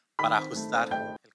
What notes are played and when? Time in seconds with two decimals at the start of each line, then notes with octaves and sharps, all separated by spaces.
0.19 D#3 B5 B6
0.36 C4
0.55 A3
0.73 C4
0.91 A3 G5 G6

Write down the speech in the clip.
para ajustar el